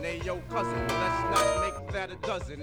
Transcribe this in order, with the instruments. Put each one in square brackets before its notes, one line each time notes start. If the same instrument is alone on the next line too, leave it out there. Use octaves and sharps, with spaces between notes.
[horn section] A#2 E4
[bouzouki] G4
[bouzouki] A#4 D5 D#5 [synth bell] D#6